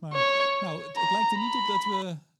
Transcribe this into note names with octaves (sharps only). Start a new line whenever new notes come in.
C#5
A#5
B5